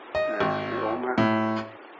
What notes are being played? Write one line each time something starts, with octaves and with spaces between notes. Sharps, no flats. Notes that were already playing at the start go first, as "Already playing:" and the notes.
D#5
G#1
A2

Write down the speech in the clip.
ในองค์มรรค